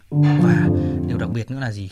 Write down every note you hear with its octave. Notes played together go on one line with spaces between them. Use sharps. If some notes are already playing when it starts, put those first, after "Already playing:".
D3
F3
F2